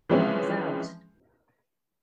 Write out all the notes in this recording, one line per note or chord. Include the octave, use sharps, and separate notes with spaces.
E3 F3 G#3 C4 C#4 E4